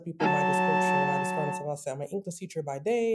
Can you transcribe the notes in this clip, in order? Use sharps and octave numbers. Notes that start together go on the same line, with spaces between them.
F#3 A5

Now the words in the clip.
people my description when I describe myself, I'll say I'm an English teacher by day